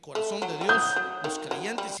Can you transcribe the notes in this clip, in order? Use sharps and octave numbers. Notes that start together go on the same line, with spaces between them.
A3
F#3
G3
F#3 D#6 G6
F#3
D#3
F#3
G3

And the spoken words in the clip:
corazón de Dios los creyentes